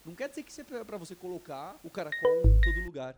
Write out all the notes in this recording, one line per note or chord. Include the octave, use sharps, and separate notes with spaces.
A#6
B4
G#1
A#6